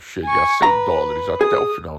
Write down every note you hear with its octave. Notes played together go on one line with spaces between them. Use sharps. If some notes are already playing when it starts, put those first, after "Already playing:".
G#5 C#6
B4 A#5
G#4 D#6